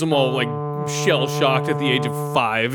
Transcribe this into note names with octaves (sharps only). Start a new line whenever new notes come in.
D#3
D3